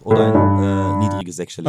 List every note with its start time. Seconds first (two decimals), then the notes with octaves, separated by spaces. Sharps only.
0.11 A2
0.35 G2